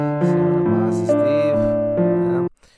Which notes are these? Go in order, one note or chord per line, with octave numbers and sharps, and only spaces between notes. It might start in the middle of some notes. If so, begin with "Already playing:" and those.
Already playing: D3
F3
A2
D4
A2
F3